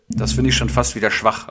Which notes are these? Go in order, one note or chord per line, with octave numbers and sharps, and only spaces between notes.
A#3
C2 B2 A3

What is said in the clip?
Das finde ich schon fast wieder schwach.